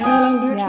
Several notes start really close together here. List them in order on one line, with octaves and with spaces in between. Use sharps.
G#5 D#6 G5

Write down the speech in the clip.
En hoe lang duurt ja.